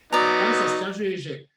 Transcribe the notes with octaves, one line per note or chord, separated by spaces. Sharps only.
F#3 B3 D#4 D5 A#5